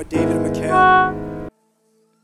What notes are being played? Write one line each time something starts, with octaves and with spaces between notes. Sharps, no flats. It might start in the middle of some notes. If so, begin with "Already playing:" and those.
G#2 D#3 G#3 B3 E4
F#4